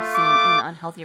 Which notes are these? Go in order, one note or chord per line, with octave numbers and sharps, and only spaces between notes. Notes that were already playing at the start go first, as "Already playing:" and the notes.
Already playing: A3 F4
D6